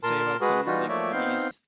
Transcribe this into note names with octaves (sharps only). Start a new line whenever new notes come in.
A#2 A#4 A5 C6
G#3 F#4 G#4 B4
E3 G3 D#4 F4 F#4
F3 A3 A#3 C#5 D5 E5
B3 C4 D#4 F5 G6